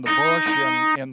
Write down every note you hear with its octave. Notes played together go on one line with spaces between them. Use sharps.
D#4
D#4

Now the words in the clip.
the bush in, in